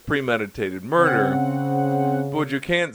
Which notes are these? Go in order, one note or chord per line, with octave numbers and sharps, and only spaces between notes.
C#3 C4 F#5